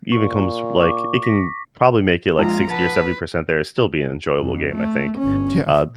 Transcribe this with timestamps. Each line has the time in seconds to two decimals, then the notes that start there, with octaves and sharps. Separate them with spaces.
0.12 A#2 C#6
0.81 C#6 D6
1.23 A#6 B6
2.39 A#1 G#3 F4 A#5
2.70 B4 F#5 A5
4.39 F2
4.75 A3
5.19 G1 C#4